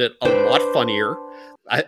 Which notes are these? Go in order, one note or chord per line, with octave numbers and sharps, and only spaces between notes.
D4 B4 C5 G5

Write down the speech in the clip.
it a lot funnier. I,